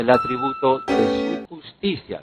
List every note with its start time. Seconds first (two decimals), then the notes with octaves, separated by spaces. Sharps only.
0.14 E6
0.88 A3 B3 C#4 G4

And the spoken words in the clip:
el atributo de su justicia.